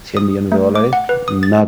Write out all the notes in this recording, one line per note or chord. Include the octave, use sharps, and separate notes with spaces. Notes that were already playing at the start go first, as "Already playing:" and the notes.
D#6
A3
D6
F#5
B4
D#6
A6